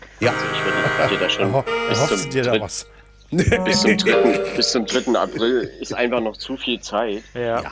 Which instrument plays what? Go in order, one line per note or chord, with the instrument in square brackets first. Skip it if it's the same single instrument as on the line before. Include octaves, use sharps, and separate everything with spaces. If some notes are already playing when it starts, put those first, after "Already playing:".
[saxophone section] G#2 C3 D#3
A#3 G#4 A#4
[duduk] F#3
[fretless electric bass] G#3
[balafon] G4 G#4 A#4 B4 D5 F5